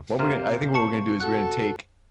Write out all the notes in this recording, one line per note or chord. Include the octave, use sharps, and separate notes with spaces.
C3 A#3 C5 A#5 C6 F6
A5 C#6 C#7
F#4 A4 F#6